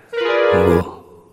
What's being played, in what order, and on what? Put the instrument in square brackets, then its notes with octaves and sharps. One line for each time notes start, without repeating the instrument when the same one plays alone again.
[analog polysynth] A#4
B4
F4
G#4
D5